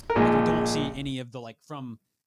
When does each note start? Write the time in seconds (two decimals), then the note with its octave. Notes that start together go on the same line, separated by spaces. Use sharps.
0.10 A#4
0.16 A#1 A#2 G#3 D#4 G#4